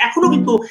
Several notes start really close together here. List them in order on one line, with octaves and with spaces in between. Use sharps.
B3 F#3 D4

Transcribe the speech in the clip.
এখনও কিন্তু